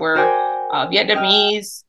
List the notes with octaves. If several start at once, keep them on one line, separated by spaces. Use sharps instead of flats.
F#4 A#4 C5 D5 G5 G#5
D#5 G5 F6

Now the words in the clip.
were uh, Vietnamese.